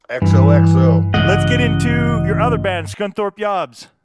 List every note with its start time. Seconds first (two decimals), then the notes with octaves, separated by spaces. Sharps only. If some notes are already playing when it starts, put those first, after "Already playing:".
0.22 G2 E3
1.14 A1 C#3 G#3 D#5 F#5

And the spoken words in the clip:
XOXO. Let's get into your other band, Scunthorpe Yobs.